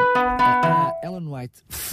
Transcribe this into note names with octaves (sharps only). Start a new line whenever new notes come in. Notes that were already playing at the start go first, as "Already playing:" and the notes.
Already playing: B4
B3
B3
E3